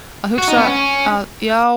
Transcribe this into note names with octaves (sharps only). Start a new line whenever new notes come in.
F#4
D#4
B3
C#4